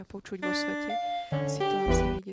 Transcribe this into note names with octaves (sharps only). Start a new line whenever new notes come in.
D4
F5
D3 C#4
G4
G1 E2 B4